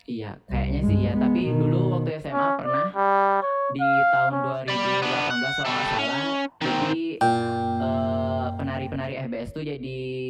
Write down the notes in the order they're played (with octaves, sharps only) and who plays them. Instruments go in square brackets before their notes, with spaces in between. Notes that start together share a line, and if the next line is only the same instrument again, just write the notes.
[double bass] C2
G2 G#3
G#3 B3
B2 D#3
[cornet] C#4
D5
G3
C#5
F5
C#4
[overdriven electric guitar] D5 B5
B3 D4
F#5
G3 A4
C#4
D#3 C4
[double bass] F#2 A#3 [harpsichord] A#2 [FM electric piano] G5